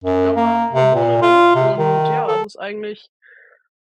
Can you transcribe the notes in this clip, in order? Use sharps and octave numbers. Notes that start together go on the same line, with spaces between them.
F#2
A#3
C3
A#2
F4
C3
D#3
A4